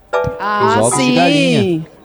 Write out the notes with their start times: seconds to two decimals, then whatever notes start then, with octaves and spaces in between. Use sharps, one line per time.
0.13 B4 D5 E5 G#5 A5 D6
0.60 G4 A4 A#5
0.91 F4 F#5 G#5 D#6
1.17 G5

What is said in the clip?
Ah, os ovos sim. de galinha.